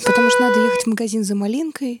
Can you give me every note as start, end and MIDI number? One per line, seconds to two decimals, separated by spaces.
0.05 0.80 71